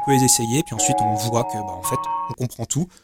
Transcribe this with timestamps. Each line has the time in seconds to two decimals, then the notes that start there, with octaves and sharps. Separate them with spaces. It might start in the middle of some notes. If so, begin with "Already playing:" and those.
Already playing: G#5
0.77 D#4 A#4 C#5 F#5
0.88 G#5
0.98 F#5
1.15 A#5
1.20 G#5
1.41 F#5 A#5
1.84 A#5 C#6
2.06 A#5 C#6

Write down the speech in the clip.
peut les essayer, puis ensuite on voit que bah, en fait on comprend tout.